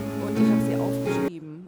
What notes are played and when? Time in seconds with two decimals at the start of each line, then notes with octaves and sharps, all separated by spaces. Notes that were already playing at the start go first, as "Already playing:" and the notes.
Already playing: A2 G#3 C#4
0.35 B2 A3 C#4
1.06 D#3 F#3 C#4 G#4